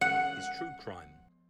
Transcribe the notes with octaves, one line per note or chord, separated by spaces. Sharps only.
F#5